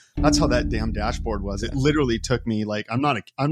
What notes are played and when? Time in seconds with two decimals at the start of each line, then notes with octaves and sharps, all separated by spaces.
0.17 D1 A1 E2 D4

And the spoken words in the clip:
that's how that damn dashboard was it literally took me like i'm not a, i'm